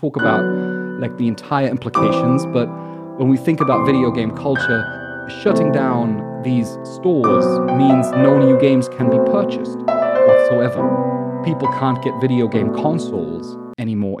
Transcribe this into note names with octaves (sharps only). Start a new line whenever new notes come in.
D3 F#3 B3 D4 F#6
G2 E3 G3 C4 D6
D6
E2 C3 G3 C6
G6
F#6
C3 E3 A3 C4
B2 F#3 C4 D6
G5
E5
D5
C5
B4
C5
B2 A3 C4
E5
D5
C5
D5
C3 G3 B3
B5
B2 A3 D4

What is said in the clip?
talk about like the entire implications, but when we think about video game culture, shutting down these stores means no new games can be purchased whatsoever. People can't get video game consoles anymore